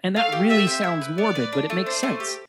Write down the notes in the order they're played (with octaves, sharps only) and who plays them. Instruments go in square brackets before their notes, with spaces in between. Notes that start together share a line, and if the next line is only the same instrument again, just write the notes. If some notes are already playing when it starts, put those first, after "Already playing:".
[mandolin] A3 [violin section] F5
[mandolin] G4
[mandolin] A3 [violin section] E5
[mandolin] C4
E4
B4
[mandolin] B3 [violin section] D5
[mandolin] B4
D4
A3
[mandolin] D4 [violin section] C5
[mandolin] A3
G4